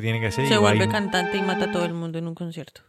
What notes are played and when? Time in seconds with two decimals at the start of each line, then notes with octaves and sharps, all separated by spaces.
0.13 A3 A#4 A#5
1.10 G#3 G#4 G5 A5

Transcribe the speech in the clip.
tiene que hacer. se vuelve y- cantante y mata a todo el mundo en un concierto.